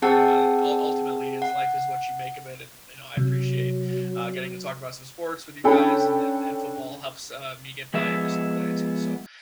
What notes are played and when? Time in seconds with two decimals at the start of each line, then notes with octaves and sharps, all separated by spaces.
0.02 C4 G#4 F#5 G5 A5 E6
1.42 F#5
3.17 C3 F#3
5.64 C#4 D4 A4 G5 B5
7.94 F3 G#3 B3 E5